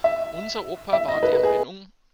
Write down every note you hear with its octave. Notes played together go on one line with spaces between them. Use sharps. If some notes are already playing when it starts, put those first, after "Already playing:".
E5
E5
D#5
B4
B4
G#4